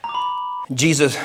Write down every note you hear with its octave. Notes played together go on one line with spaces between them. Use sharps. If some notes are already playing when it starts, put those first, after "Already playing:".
A#5
D6
B5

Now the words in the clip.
Jesus,